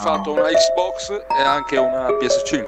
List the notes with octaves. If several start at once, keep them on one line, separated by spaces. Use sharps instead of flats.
C#6
C5
E5
A#5
E6
E5
G#4
C#5